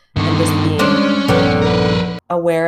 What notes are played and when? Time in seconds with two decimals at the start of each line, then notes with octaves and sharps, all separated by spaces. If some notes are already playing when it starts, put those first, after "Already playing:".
0.16 D2 G2 D3 D#3 B3
0.79 G3 G#3 C#4 D4 C5
1.28 A#1 G2 D3 D#3 F3 B3
1.62 A#4 B4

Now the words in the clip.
and just being aware